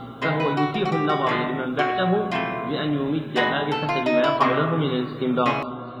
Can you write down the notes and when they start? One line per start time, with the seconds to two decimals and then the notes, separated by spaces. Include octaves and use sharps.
0.22 C#3 E3 G#3 C5
0.40 B4
0.57 F#4
0.74 F#4
0.85 F#4
0.92 G4
1.09 F#4
1.27 D3 F3 G#3
1.79 F#4
2.31 C3 E3 A3 F4
3.36 A2 E3 G#3 F#4
3.72 A4
3.89 F4
4.06 D#4
4.24 E4
4.41 C3 E3 G#3
5.46 C#3 E3 C#4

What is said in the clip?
فهو يتيح النظر لمن بعده بأن يمدها بحسب ما يقع له من الاستنباط.